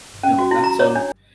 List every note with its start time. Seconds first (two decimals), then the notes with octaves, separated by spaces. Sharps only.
0.23 C#4
0.39 F#4
0.51 E4
0.64 A#5
0.80 C#5
0.95 D4